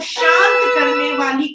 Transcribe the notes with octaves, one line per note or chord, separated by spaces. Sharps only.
B4 E6